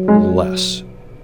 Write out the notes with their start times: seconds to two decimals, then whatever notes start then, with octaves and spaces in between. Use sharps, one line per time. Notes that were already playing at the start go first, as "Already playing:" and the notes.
Already playing: F#3
0.08 G#3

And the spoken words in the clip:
less.